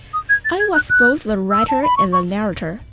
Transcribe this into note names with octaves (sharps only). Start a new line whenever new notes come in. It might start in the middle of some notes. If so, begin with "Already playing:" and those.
D#6
G#6
A6
G#6
F#6
F#6
E6
A5
B5
C#6
C#6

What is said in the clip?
I was both the writer and the narrator.